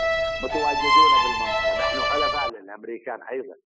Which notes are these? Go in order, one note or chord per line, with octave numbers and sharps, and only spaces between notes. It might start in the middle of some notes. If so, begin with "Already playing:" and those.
Already playing: E5
A5
C6
A5
E5
D5
D5